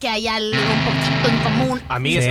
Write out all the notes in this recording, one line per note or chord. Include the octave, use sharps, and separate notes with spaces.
D#2 C3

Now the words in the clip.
que hay algo un poquito en común. Amigas Sí.